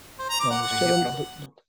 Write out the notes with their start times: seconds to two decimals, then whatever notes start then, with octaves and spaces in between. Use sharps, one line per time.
0.19 C5
0.30 A#5
0.40 D6
0.50 F#5
0.61 F#5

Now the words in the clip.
No, ještě jeden, pro... do, do,